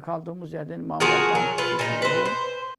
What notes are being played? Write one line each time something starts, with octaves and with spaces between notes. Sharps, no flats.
F3 F#4 G#4 A#4
F#3 A#4
F4 B4
A#2 D#4
B4 C5
C5